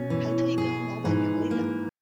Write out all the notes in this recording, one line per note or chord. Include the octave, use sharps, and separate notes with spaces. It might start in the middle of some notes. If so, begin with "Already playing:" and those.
Already playing: B2 C#4
E3
G#4
G#2 E3
A#3